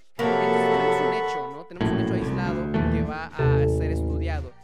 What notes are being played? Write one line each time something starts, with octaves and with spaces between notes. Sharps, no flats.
C3 F3 F#3 A#3 A4 F#5 B5 C#6
A#1 F#2 A2
C2
D2
A#1 D#2 E3 A3
A1 D#2 C3 A4